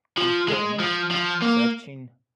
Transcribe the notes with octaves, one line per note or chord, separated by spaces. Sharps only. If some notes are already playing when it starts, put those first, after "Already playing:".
F3
G#3
F3
F3
A#3